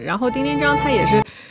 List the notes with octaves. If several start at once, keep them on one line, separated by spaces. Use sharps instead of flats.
C#2 C#3 E3 A4